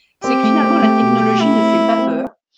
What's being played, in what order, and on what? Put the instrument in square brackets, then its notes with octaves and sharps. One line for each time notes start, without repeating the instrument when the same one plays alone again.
[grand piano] C4 [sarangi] G4
[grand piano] A3
C4
A3
B2
A3
[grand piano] A3 [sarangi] E4
[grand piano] C4
A3
C4